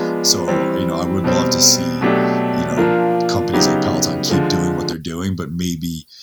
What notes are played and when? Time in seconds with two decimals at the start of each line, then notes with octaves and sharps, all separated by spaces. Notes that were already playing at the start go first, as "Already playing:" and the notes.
Already playing: F3 G#3 B3 D4
0.48 E3 G3 C4
1.24 B2 G3 C4
2.01 B2 F#3 A3 D4 G4
2.77 F3 A#3 D4 F4 A#4
3.53 C#3 F#3 B3 D#4 G4
4.29 D3 F3 G#3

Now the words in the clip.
So, you know, I would love to see, you know, companies like Peloton keep doing what they're doing, but maybe